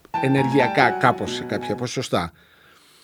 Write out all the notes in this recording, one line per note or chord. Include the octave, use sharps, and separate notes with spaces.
E3 G5 A5
A2 G#5 A#5
G#5
G3 G5 A5
F#3 F#5 G#5
F#3
B2
B2
G#5